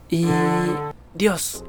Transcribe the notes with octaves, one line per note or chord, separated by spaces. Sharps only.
D3